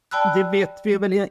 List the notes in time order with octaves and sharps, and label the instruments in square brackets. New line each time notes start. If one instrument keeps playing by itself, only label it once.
[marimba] D5 G5 A5 B5 E6 F#6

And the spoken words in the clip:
Det vet vi väl e-